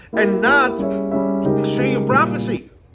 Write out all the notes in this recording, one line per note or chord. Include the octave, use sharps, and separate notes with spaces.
A#3 E4 G4 A#4
A#3 E4 G4 A#4
G3 C#4 G#4 C#5 E5
G3 C#4 G#4 C#5 E5
C#3 G#3 D#4 G4 A#4
C#3 G#3 D#4 G4 A#4
A#2 G3 A#3 E4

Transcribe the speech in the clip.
and not share your prophecy.